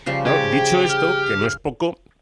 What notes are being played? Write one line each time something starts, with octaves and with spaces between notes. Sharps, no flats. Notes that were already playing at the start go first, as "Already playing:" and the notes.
C#3 F3 G3 C7
G4 G#4 G5 G#6
F6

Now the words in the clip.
dicho esto, que no es poco,